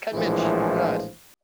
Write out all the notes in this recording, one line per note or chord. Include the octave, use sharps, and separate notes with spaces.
A#1 A2 E3 F3 G#3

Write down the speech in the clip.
kein Mensch. Tut mir leid.